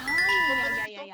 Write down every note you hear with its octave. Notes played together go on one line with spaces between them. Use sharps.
B6
A6
B5